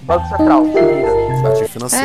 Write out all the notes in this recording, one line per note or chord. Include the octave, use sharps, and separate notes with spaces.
E2 G5 A5
D#4 D#5
F4 G4 G#4 A#4 E5 C7
G1 A#4 A5
C3 A5 G#6
A4 C#5 E5